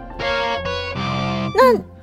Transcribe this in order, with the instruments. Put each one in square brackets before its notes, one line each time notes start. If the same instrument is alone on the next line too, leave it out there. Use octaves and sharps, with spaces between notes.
[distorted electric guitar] A#4 F5 [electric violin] C#5
[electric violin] B4 [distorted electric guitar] C#5
[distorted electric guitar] C2 [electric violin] D6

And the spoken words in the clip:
那